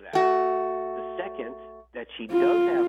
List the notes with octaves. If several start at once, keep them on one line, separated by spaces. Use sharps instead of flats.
A3 F#4
F4